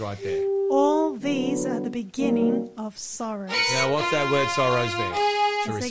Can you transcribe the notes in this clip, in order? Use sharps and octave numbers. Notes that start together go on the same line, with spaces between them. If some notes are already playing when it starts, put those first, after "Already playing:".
G4
D3 E3 F#3 B3
B2 D#3 F#3 G3 A#3
A#4 B4 C#7
F4
G#4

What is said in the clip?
right there. All these are the beginning of sorrows. Now, what's that word sorrows there, Charissa?